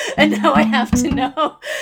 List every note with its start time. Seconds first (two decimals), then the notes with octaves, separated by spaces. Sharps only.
0.17 G#3
0.55 A3
0.93 B3
1.11 C#4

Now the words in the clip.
and now I have to know,